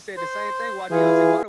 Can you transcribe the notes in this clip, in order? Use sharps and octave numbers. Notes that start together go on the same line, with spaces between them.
C5
E3 F4 G#4